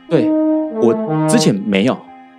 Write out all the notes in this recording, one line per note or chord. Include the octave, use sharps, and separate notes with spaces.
D#4
A3
D#3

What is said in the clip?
对，我之前没有，